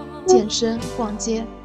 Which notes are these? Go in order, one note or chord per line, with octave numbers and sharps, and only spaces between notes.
F#4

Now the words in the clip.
健身、逛街，